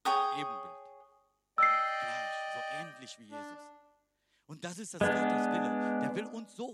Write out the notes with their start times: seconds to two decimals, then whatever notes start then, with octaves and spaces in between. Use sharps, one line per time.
0.05 G#4 C#5 G5 D#6
1.58 D5 D#5 G5 E6 C7
3.31 D4
5.01 G#3 B3 D4